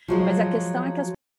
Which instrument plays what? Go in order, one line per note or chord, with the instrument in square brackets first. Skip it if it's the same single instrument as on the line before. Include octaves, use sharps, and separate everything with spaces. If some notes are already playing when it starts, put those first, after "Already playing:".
[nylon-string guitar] F3 F#3 G#3